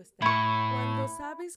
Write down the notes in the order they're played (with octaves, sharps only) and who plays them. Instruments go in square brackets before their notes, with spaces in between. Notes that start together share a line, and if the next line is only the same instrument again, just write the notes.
[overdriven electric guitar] A2 [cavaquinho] E4 C#6